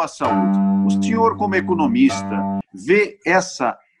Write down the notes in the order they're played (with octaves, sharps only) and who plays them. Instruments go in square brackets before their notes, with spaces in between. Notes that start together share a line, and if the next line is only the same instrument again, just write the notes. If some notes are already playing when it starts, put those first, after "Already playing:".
[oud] G2
G2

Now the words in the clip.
a saúde. O senhor, como economista, vê essa